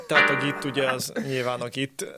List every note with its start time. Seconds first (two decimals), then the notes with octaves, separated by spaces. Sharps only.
0.15 F#3 G#3 D4 G4 A#4 D5